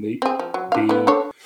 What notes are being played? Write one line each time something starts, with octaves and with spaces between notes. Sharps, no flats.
C4 G#4
F3
F#3
D4 F5
D3 B3
D4 A4 C#5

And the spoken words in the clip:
the the